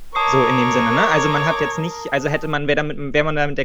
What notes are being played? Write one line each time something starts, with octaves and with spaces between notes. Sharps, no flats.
A#4 C#5 A5 D6 D#6 C7